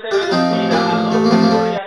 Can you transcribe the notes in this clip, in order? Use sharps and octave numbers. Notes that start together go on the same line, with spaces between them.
G4
F4
F3 C4 D#4
A1
F3 A#3 D4
A1
A1 A3
A#3
F3 A3 C4
A#3
F3 A3